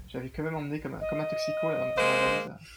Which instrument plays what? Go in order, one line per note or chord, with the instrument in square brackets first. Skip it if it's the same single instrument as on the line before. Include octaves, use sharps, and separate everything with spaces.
[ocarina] D#5
[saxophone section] G#3 A#3 C5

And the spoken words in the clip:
j'avais quand même emmené comme un, comme un toxico là, dans, ma, dans ma valise